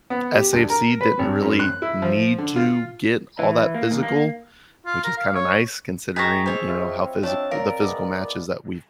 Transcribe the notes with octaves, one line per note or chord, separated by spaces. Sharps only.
B3
G4
D2
A#4
B4
G#1
F#2
F#6
E4
F3
D3
F4
E3
A#3
D#2
A#3
F4
A#4
F5
C#5
G#4 D#5 G5 A5 A#5 C#6 A6 B6
C4 C#4 G#4 C#5 D#5
E4 F4 D#5
F3 C4 D4 C#5 A5
A#4 D5 F5
G#3 B3 D4